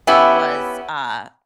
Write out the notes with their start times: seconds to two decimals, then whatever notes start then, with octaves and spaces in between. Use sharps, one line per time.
0.07 B3 C#4 E4 G4